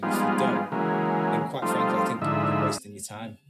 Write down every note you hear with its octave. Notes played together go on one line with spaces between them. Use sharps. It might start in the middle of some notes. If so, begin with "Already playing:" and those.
F3 G3 G#3 B3 D#4 F4
C#3 E3 F#3 G#3 A#3
F3 G3 A3 C4 D#4 F4
G#2 D3 F3 D#4 E4 E5